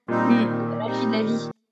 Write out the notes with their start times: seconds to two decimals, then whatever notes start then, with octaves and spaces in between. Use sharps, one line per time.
0.08 A#2 G3 C4 D#4
0.47 D#3
0.86 G3 C4 D#4
1.23 D#3